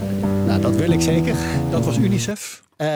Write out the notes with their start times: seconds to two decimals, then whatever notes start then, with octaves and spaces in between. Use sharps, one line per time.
0.02 G2
0.23 G2
0.45 E3
0.66 E3
0.89 E2
1.11 E2
1.33 E2
1.54 C#3
1.76 A#2
1.97 A#2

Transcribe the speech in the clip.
nou, dat wil ik zeker. Dat was UNICEF.